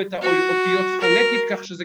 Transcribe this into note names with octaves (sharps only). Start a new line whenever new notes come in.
F#4
A#4